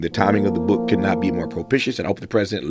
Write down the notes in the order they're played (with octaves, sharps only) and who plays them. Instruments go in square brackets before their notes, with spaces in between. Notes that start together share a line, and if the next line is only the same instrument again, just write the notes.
[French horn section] A2 F3 A#3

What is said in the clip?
The timing of the book could not be more propitious, and I hope the president